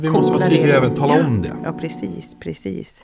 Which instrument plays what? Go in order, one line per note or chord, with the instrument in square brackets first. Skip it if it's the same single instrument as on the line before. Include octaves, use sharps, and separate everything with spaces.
[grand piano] D3 F3 A#3 B3 F#4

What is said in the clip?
vi måste vara Koppla tydliga då. även tala ja. om det. Ja, precis, precis.